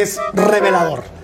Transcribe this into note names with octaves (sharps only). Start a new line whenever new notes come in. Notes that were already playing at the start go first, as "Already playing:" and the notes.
D#5 E5 D6
D#5 G#5
F4 B4 C5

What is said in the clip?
es revelador.